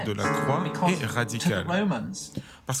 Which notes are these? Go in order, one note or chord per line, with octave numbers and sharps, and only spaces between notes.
D3 D#3 A3 C#4 G#4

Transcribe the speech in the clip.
de la croix est radicale. Parce